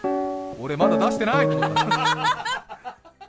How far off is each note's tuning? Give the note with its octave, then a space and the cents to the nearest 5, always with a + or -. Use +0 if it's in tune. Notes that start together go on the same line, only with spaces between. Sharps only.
C#4 +45 F#4 +35
A3 +5 C#4 +0 D5 +15
D#3 +0 C#5 +5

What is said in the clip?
俺まだ出してないと思った。